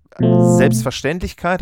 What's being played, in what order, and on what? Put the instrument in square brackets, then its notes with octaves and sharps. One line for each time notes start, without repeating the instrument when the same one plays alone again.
[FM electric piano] B2 A3 [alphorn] F3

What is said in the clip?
Selbstverständlichkeit